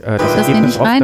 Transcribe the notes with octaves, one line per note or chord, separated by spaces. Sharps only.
A#2 D#3 G#3 B4 E5 G5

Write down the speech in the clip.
äh, das dass Ergebnis wir nicht